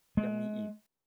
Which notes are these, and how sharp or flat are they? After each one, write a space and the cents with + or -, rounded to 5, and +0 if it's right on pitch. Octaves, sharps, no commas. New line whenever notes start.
G#3 +35